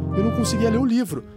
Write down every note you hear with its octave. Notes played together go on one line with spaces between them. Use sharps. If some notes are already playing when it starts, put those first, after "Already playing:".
Already playing: F2 C3 D#3
D5
C5